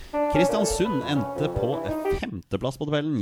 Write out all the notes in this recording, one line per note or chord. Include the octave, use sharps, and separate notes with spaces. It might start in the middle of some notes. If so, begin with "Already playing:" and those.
D4
C#4
A#2
A4
B4
F2
C#4
F2
G2
E3
D#4
G4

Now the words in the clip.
Kristiansund endte på femteplass på tabellen.